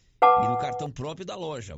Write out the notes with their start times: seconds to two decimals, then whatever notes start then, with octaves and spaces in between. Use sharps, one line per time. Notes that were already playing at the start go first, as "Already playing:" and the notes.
0.22 B4 F#5 A5 D6